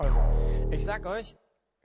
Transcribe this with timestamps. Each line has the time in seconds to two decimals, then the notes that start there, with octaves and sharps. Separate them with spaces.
0.03 D#1